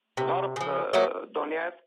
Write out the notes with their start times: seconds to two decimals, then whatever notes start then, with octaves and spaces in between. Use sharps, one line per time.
0.17 C3
0.56 C#3 F3
0.93 F#3 A3 A#3 D#4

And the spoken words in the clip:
غرب دونيسك